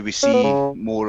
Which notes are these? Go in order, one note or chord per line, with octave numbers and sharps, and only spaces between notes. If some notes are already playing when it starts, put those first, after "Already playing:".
C#4
B3
C#3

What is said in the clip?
we see more